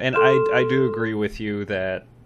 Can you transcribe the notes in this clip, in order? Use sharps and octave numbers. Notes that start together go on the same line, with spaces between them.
A4 C6 F6 E7